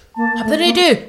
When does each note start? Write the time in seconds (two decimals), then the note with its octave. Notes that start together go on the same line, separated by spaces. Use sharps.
0.16 A#3 A5
0.43 A3
0.64 A#3